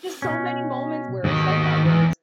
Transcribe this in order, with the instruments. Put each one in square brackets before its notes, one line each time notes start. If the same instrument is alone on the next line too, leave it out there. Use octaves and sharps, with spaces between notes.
[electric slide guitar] B2 C#4
[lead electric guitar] D#2 D#3 [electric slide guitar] G#2 B2
[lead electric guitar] E2